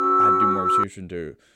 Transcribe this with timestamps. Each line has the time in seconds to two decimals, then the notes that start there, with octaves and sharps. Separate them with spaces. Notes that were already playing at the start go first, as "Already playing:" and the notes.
Already playing: C#4 F#4 B4 E6
0.63 F#4 B4 E6